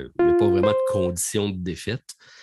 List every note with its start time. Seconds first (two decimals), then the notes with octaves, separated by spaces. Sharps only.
0.19 F4
0.63 C5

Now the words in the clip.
n'a pas vraiment de conditions de défaite.